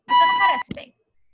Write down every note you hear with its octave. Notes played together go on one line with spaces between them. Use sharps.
B5